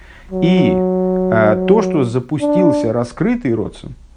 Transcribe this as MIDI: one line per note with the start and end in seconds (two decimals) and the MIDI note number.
0.31 2.24 54
2.41 2.89 62